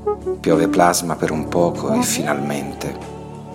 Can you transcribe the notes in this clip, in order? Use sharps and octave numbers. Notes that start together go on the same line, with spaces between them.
G#4
F#4
D4
A3
B3